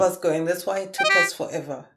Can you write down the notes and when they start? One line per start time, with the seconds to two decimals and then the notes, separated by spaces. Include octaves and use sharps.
0.99 G5
1.04 D#5
1.10 G4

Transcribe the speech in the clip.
us going. That's why it took us forever.